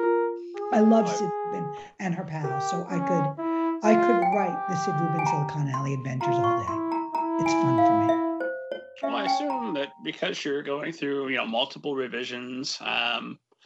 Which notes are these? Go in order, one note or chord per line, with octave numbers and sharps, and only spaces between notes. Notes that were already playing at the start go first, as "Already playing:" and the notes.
Already playing: F4 A#4
G#4
G4 A#4
C#4
E4
F4
G5
G4 G#5
G#5
A#5
C6
F4 A#5
C#6
E4 C6
A#5
E4 A#5
G#5
F5
E5
C5
C#5
C#4 E5
G5
A#5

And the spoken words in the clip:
I love Sid Rubin and her pals, so I could I could write the Sid Rubin Silicon Alley adventures all day. It's fun for me. Well, I assume that because you're going through, you know, multiple revisions, um,